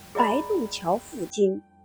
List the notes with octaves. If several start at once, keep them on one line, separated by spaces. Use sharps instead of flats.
G#4 D5 D#5 A#5 B5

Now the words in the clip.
白渡桥附近